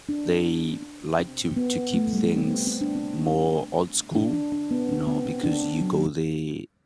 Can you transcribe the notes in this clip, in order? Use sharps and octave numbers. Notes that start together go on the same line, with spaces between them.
D4
C4
B3
A3
G3
A3
C4
B3
C4
D4
C4
D4
D4
D4
B3
C4
B3
C4
D4
C4
F#3